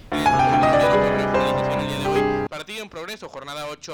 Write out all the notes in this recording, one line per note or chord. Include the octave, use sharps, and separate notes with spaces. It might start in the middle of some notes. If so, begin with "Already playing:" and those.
D2
G#5
C3
G5
D2 G5
D#5
D2 D5
B4
G3 G#4
G3
G3 C5
C3
G2
G2
G4
G2 G#4